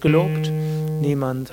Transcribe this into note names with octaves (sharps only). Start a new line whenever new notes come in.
D#3